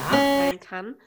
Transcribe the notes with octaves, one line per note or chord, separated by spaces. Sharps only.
C#4